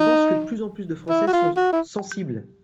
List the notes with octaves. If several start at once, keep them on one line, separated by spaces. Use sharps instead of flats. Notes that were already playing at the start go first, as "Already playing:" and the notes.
Already playing: D#4
E4
F#4
F4
F#4
E4